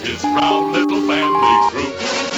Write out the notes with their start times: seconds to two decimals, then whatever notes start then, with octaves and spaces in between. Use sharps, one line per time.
0.24 D4 G#5
0.50 G4
0.76 D4
1.03 G4
1.23 C6
1.29 G4
1.35 G#5
1.42 A#5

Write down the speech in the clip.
his proud little family group.